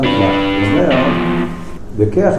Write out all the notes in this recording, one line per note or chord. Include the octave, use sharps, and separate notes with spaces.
D4 B4
E2 F3